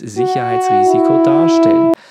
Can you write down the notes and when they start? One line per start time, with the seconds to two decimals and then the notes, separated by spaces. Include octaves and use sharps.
0.18 F#4
0.87 E4